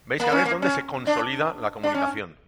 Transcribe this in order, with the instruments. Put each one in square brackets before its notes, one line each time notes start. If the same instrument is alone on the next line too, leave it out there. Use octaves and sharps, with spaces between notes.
[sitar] A#3
C#4
A#3
C#4
D4
D4
C#4